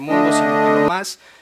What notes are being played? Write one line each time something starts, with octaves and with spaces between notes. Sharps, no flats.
D3 A3 D4 D#5